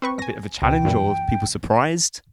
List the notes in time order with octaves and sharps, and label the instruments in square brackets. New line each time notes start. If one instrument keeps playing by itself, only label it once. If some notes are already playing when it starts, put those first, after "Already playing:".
[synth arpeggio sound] C4 B4 C#6
G#5 A#6
[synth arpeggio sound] C#2 B2 [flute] G5
[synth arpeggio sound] F#2 A#2 E3